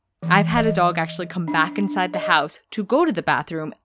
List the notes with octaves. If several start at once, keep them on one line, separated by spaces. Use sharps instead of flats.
E3
D#5
D4
D#5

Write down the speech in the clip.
I've had a dog actually come back inside the house to go to the bathroom